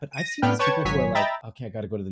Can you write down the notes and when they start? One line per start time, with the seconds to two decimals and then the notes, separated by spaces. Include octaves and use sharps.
0.13 A#6 D#7
0.42 A2 B3 D4 B4 G5 F6
0.59 B4 C#5 G5 A5 C#6 G#6
0.85 G#1 F#3 C#5 G#5 B6
1.15 D#5 E5 G5 A#5 B5 A6